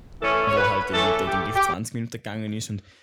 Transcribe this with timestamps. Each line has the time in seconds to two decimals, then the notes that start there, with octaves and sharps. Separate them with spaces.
0.21 E3 A3 C#4 A4
0.47 C#5
0.57 B4
0.92 E3 A3 C#4 A4
1.28 G4
1.55 G4